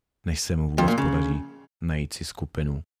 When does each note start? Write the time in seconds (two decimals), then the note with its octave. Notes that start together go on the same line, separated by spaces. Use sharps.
0.78 F2
0.88 A#2
0.98 C#3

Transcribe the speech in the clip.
než se mu vůbec podaří najít si skupinu,